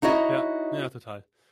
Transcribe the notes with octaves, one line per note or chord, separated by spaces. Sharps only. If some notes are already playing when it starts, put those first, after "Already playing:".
D#4 E4 F#4 C#5 D#5